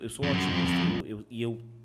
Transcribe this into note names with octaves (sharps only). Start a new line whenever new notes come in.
F2
F#2
F2
F2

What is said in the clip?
eu sou otimista, eu, eu, e eu